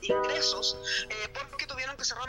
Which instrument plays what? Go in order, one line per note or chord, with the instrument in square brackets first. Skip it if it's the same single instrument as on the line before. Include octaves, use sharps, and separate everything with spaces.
[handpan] G4 B4 D#5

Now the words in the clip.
ingresos, eh, porque tuvieron que cerrar